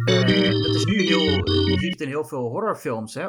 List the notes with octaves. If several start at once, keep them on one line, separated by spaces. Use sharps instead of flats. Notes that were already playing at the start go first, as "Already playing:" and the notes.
Already playing: A#2
F#3 F#4 A4
G3 D#4 G4
A2
A2
G3
F#4
F#3 D#4 G4
F#2
F#2 D#4 G4
F#3